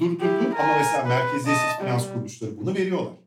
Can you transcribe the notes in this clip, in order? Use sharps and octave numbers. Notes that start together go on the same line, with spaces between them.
E4 G4
A#4 G#5
B4
D#5 A5
G3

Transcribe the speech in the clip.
durdurdu. Ama mesela merkeziyetsiz finans kuruluşları bunu veriyorlar.